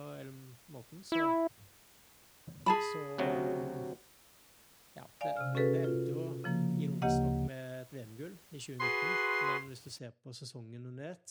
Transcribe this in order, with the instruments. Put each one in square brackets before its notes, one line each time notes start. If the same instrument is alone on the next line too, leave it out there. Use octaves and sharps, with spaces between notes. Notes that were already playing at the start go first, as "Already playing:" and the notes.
[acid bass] E4
[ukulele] G#4 A5 B5
[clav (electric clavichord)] D2 C3 F#3
[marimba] D5 F5 G#5
C3 F6
C#4 F#4 G#4 A4 B4
F4
C#3 F3 A#3
D2 C#3 A#3 G4 D#5 F#5
[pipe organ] F#4 G#4 B4 [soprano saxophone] C6